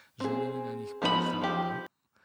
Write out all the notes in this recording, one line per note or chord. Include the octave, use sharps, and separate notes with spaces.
C4 G#4
F3 B3 D#4 F4 B5
F3 G4